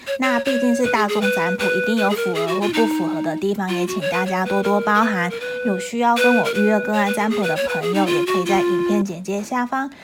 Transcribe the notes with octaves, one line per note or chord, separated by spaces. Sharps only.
C#5
C#5
C#5
B4
G#4
G#4
B4
B4
B4
G#4
A#4
G#4
F#4
F4
D#4
F4
F#4
C#5
B4
C#5
B4
A#4
A#4
B4
A#4
B4
B4
A#4
B4
C#5
B4
A#4
G#4
B4
C#5
B4
G#4
D#4
F4
F#4
F4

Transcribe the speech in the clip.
那毕竟是大众占卜，一定有符合或不符合的地方，也请大家多多包涵。有需要跟我预约个案占卜的朋友，也可以在影片简介下方